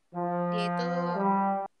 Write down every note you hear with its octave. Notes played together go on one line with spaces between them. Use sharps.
F3
G3